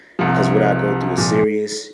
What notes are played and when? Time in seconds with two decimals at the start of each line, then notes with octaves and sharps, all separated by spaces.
0.19 C2 C3 F3
1.18 C2 A#2 F3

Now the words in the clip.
because what I go through is serious.